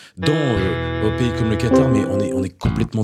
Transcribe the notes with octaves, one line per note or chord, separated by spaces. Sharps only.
E3
E2 B2
C4 G4 C5
A1 F#2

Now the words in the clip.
dans euh, un pays comme le Qatar, mais on est on est complètement